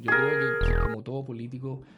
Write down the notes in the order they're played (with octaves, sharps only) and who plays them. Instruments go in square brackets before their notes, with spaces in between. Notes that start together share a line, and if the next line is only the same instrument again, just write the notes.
[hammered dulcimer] G#4 A#4
[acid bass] E1